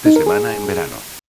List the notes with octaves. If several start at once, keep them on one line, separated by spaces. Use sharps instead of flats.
D#4
A#4
G#4